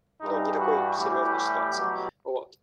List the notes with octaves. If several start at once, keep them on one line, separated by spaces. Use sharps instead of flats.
G2 E3 G3 D#4
F#4
A2 E3 G3 G4
B2 F#3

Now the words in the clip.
ну, не такой серьезной ситуацией. Вот.